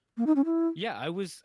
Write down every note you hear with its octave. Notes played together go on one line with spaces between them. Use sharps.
A#3
D#4
C#4
E4